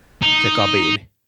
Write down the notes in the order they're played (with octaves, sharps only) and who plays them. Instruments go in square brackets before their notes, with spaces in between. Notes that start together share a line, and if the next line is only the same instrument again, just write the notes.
[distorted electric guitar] D#4